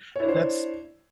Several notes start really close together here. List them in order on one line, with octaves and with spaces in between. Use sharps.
C#5 E4 D4 C5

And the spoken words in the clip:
and that's